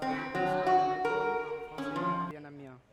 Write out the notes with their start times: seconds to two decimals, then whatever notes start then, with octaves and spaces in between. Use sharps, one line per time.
0.02 C4
0.35 F#3
0.67 F#4
1.05 A#4
1.78 C#4
1.96 F3